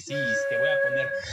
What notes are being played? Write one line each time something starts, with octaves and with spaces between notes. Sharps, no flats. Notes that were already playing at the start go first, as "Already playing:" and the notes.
C#5